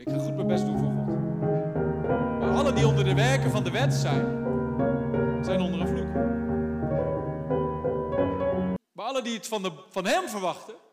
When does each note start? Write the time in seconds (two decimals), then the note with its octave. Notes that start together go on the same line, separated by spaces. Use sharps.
0.07 C#3 D#4
0.40 G#3
0.51 F#4
0.74 C#2 F#4
1.08 E3
1.42 D#3 G#4
1.75 D#2 A#4
2.04 A#4
2.09 A#3 B4
2.43 D#2 A#4
2.76 C#2 A#4
3.10 C#2
3.44 B2
3.78 C#2
4.12 A#3 A#4
4.45 D#2 B4
4.79 A#3 C#5
5.14 D#2 A#4
5.47 F#3 C#5
5.81 D#2
6.14 A#3 C#5
6.49 D#2
6.82 D#3
6.90 C#5
6.98 B4
7.05 C#5
7.16 D#3
7.50 D#2 B4
7.84 D#2 B4
8.12 C#5
8.18 F#2 B4
8.40 C#5
8.52 F#3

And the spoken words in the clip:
Ik ga goed mijn best doen voor God. Maar alle die onder de werken van de wet zijn, zijn onder een vloek. Maar alle die het van, de, van hem verwachten,